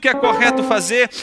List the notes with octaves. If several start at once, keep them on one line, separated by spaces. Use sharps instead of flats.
C#4
A4
B4
C4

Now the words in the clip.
que é correto fazer,